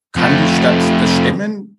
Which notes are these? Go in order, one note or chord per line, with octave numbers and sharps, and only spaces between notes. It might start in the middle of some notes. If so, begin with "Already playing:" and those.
F2 A3